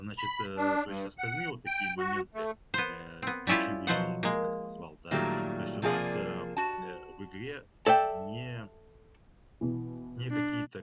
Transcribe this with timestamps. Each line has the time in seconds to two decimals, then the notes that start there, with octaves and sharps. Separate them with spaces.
0.18 B5
0.57 D4
0.85 G2
1.18 F#5
1.66 G5
1.98 F#4
2.34 A3
2.74 B3 C5
3.23 B3 C4
3.47 G3 C#4 E4 F4 G4
3.87 B2 F3 F#3 C5 F5 F#5
4.23 G#3 A#3
5.11 A#2 D#3 F#3 G3 A3
5.82 C3 F3 A#3 G#4 D5
6.57 F#4 A5
7.87 A4 D5 E5 G5
9.61 B2 E3
10.31 D4